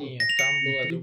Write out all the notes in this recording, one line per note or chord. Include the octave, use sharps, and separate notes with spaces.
A#6
F7
C#7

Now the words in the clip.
Нет, там была интригу.